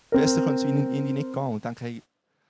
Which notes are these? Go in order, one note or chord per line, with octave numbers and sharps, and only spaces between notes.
C4 A#4